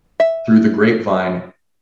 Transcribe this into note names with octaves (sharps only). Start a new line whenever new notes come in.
E5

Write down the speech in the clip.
through the grapevine